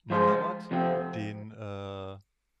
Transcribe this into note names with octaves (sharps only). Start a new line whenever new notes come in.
F3 G#3 F4 C5
F2 C3 F3 C4